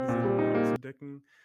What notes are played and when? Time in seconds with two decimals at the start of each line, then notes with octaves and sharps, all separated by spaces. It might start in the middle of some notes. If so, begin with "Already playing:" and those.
Already playing: C4
0.08 A#2
0.24 G3
0.38 D#4
0.55 A#3